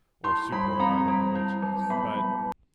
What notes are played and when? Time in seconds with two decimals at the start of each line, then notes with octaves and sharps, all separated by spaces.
0.24 E4 C6
0.52 G3 B5
0.80 C4 A#5
1.08 G3
1.35 E4
1.62 F#3
1.90 B3 B5
2.18 F#3